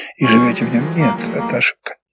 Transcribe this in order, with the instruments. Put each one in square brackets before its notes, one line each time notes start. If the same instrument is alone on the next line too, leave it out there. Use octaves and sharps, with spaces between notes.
[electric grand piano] F3 G3 [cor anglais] C#4
[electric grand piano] F#3 G#3
G3
E3 F#3
D#3 F3
[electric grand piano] F3 G3 [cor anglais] A#3
[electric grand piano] A#3
G3 A3
[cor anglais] A#3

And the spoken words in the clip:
и живете в нем. Нет, это ошибка.